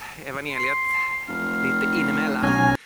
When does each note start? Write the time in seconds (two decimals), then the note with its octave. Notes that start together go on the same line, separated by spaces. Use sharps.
0.50 C6
1.28 F1 F5
2.43 B1 C#4 G#5 A#5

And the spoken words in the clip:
evangeliet lite inemellan.